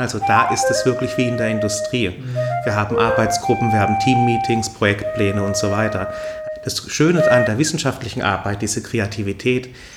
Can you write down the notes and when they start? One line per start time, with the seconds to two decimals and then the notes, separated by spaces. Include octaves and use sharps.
0.22 G5
0.35 C6
0.43 F5
0.49 G5
0.62 C5
0.75 D#5
2.36 D#5
2.49 F5
2.63 D#5
2.90 A#4
3.07 C5
3.25 F5
3.43 G5
5.03 D#5
7.17 D#5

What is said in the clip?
Also da ist es wirklich wie in der Industrie. Mhm. Wir haben Arbeitsgruppen, wir haben Teammeetings, Projektpläne und so weiter. Das Schöne an der wissenschaftlichen Arbeit, diese Kreativität,